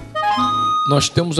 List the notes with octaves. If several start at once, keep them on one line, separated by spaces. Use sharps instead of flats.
D#5
G#5
C6
D#6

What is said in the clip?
nós temos